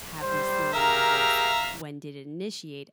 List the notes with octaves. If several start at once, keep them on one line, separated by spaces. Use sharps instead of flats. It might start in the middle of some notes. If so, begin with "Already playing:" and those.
G3 C5
G4 G#4 A#4 E5 F5 A#5